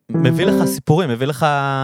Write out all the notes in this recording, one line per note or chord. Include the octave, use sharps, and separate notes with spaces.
E3
G3 C4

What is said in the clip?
מביא לך סיפורים, מביא לך,